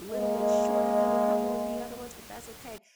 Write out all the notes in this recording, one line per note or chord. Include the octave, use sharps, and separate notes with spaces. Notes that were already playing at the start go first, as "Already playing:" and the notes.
G#3 A#3 D#5